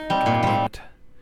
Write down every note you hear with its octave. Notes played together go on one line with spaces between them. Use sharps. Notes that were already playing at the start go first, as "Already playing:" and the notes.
Already playing: D#4
G3 C4
A#2
G3 C4